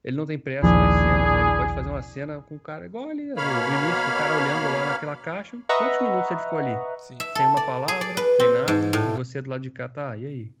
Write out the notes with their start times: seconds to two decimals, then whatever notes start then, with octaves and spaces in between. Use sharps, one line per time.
0.63 A#1 D#2 F3 D4 E4 G#4
3.37 B2 A#3 C#5 F5 B5 F6
5.69 B4 D#5 E5 F#5 A#5 C#6
7.20 E5
7.35 A4
7.57 D5
7.88 G#4
8.01 D5
8.17 B4
8.40 C4
8.68 G#2
8.93 A2